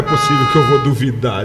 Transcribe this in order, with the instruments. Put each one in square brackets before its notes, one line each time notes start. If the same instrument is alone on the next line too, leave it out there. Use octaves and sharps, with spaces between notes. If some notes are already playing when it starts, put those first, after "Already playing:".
[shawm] G#4